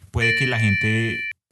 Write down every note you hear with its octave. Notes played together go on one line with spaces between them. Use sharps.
A6 A#6 D7 F#7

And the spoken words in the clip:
Puede que la gente